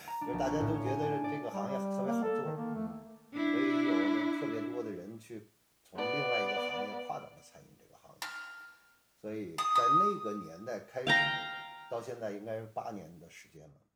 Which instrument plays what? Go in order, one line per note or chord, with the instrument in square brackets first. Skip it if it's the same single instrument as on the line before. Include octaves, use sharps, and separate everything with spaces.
[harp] A#5
D4
A#1
C#4
A2
C#5
G#5
D4
D5
[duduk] G3
G3
A#3
A4
D#3
A#3
A3
[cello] D4 E4
[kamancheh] B3 D5
[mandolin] F6
D#6
D#6
[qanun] F5 G5 A#5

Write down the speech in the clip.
就是大家都觉得这个行业特别好做，嗯。所以有了特别多的人去从另外一个行业跨到了餐饮这个行业，所以在那个年代开始，到现在应该是八年的时间了。